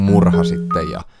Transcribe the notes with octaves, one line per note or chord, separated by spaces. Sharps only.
F3
G#4
D#6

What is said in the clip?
murha sitten, ja